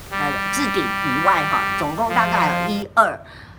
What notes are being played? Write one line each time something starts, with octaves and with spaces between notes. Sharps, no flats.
G3
F3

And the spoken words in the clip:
呃置顶以外哈，总共大概有一二